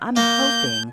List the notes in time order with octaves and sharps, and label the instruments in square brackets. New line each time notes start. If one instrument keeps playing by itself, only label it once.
[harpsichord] A#3 [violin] G6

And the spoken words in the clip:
I'm hoping,